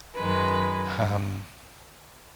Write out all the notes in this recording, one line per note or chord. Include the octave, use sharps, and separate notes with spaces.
F#2 D#3 G#3 B4